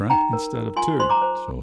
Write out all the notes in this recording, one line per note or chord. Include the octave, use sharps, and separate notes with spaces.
D#4 G5 A#5
A#4
A#4
F4 G#5 C6
C5 C6
A#5 D6
C5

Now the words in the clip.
right. Instead of two. So